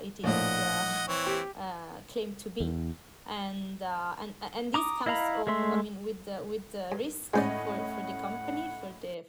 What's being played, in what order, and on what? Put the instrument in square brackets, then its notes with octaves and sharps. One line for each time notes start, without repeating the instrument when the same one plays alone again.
[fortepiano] A#1 A2 [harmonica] D#5 F#5
[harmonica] E3 C4 C#5
[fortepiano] G4
[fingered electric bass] E2
[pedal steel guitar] A#5 D6 D#6
E4 D#5 F5 A#5 B5
G#3 A3 E5 C6
[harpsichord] G2
[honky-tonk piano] A2 C#4 D#5 [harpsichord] G#3 C5 D5 [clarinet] F#5